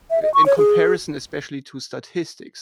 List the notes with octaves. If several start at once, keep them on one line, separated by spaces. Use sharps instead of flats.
E5
D#5
C#6
C#5
G#4